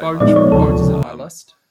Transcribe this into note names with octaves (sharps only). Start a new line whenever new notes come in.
A#2 F3 G#3 B3 D#4 D5
C#5
D2 C3 F3 A4
C#3